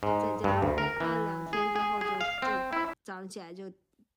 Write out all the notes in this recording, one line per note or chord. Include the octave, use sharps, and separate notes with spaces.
G#2
G2
D2
A#4
E3
G#4
G#4
G#4
F5
C4
E4